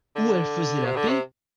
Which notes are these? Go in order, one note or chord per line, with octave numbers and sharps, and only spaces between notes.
D3
C3
D3
C3